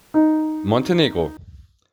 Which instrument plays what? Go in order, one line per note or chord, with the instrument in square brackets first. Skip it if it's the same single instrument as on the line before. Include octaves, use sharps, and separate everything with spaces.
[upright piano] D#4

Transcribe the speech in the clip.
Montenegro.